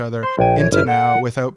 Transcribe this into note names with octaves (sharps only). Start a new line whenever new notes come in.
C5 C6
A#1 G5 G#5
C#5
G1 E5 F6
A4 F#5 G5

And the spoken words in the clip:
other into now without